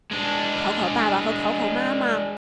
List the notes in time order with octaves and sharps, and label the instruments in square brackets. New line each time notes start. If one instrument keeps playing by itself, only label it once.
[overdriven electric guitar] G#3 D4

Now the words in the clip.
考考爸爸和考考妈妈